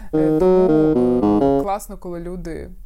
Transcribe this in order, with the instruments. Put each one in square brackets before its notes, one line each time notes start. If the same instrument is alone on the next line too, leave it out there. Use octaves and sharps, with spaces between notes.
[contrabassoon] D#3
F#3
D#3
B2
G#2
C#3